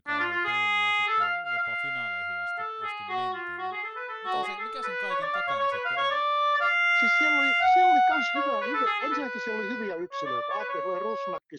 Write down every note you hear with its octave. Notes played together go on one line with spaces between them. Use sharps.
D4
F4
F4
G#4
A4
F5
F5
F5
A4
G#4
F#4
F4
F#4
G#4
A4
B4
A4
F#4
G#4
A4
B4
C#5
D5
F5
C#5
C#5
B4
F5
C#5
D5
D5
F5
F#5
F5
C#5
B4
A4
G#4
A4
B4
C#5
D5
D5
C#5
B4
C#5